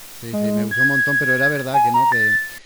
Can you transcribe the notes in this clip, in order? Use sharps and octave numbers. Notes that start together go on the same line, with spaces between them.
G#3
G#6
G#5
A#5
A6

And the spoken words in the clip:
Sí, sí, me gustó un montón, pero era verdad que no, que